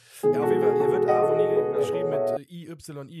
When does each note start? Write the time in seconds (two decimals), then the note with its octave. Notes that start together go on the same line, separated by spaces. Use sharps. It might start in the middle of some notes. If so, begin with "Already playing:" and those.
0.23 E1 E2 D#3 G#3 G#4
0.42 F#4 A4
0.62 G#4
0.80 F#4 A4
0.94 F#4 A4
1.08 D#5 F#5
1.22 F#4 A4
1.36 G#4
1.56 G#4 B4
1.74 G#4 B4
1.93 A4 C#5
2.12 C#5 E5